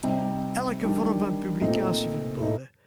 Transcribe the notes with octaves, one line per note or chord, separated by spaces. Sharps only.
C3 G3 C4 D#4
D#3 G3 D4
A#2 A3 C4 D#4
A2 A3 D#4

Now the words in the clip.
Elke vorm van publicatie verboden